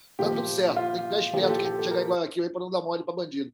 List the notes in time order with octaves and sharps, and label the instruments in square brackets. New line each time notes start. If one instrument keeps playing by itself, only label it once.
[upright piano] A#2 F3 G4
F4
A#2 F3 G4
A4
G4
G4
A4
A#4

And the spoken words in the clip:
Tá tudo certo. Tem que ficar esperto que chegar em Guayaquil aí para não dar mole para bandido.